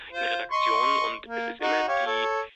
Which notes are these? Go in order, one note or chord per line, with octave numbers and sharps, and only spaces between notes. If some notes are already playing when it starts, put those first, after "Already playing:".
F4 C5
D#5 C6 C#6
A#3
D#4 F#4
G4 C#5 F5
A4 C#5